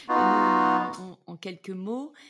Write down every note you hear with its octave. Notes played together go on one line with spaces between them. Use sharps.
B3 D#4 F4 F#4